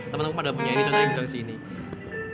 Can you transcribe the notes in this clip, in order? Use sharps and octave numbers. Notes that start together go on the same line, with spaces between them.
A#3
G#3
G#3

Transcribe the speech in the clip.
Teman-teman pada punya ini contohnya bilang sini.